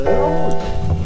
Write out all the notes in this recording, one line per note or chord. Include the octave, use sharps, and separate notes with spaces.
G4 B4 C#5 E5 F#5 A5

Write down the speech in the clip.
erau multe.